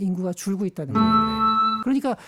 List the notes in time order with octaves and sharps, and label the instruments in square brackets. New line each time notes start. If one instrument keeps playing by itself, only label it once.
[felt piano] A3 [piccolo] E6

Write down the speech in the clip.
인구가 줄고 있다는 거예요. 음, 네. 그러니까